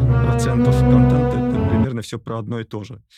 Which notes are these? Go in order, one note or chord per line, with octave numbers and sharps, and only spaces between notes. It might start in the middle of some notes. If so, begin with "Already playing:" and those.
Already playing: C#2 B2
A#3
C2 C3 B3
G1 F2 C#3 A3